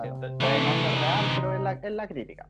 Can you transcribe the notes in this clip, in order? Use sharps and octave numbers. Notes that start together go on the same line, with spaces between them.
C3
D3 E3 A3
D#4